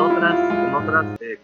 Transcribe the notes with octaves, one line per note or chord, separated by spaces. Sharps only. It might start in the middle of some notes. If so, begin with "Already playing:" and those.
Already playing: G3 F4
E4
G3
F4
G#3 F4
G#2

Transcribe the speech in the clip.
otras, en otras eh,